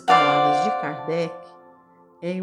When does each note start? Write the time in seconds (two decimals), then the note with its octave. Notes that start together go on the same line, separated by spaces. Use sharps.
0.08 C5 D5 F5 F#5